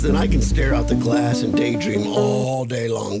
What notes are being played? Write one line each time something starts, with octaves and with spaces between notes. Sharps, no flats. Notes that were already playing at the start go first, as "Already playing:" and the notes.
Already playing: A1
G2
A1
A1
D4
B2
D4
B3
D4
D4
G#3
G#3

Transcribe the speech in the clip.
Then I can stare out the glass and daydream all day long.